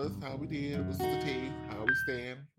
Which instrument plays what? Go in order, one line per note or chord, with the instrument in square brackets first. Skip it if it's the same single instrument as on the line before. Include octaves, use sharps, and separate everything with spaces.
[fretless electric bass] B1 G2
D#1 C3 D#3
[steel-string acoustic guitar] F#2
D#4 F#4
[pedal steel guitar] G6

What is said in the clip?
us how we did. What's the tea? How we stand?